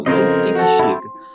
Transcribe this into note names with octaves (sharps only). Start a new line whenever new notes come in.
F2 C#3 A#4 C5 D#5
F#4 A4
E4 G4